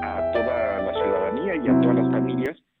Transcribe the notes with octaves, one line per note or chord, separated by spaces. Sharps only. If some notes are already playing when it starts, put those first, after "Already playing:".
Already playing: E2 G5
E5
D5
E5
D5
A4
B4
C3 F#3 C4 E4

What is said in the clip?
toda la ciudadanía y a todas las familias